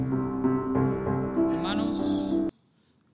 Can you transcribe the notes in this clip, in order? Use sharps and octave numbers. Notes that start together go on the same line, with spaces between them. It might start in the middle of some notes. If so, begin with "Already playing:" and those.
Already playing: C2 C3
C3
C3
C2
C2
E4
G2
G2
E4